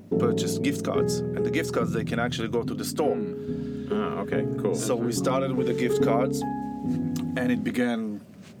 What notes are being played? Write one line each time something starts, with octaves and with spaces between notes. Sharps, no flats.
A1 G#2 F#3 A3 A4
E2 B2 F#3 G#4
G#4
F#1 E2 B2 F#3
F#2 D3 G#3 B3
G#4
E2 C#3 E3 G#3 B3
G#4
C#2 B2 A3 G#4
C#2 C#3 F#3
A4
G#4
C#2 C#3 G#3 B3 A4
G#5
G#1 F#2 E3 B3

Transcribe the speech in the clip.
purchase gift cards, and the gift cards they can actually go to the store. Oh, okay, cool. So we cool. started with the gift cards, and it began